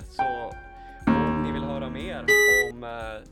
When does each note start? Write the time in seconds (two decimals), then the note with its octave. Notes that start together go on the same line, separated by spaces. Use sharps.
0.19 G5
1.07 D#2
2.28 G#4 B6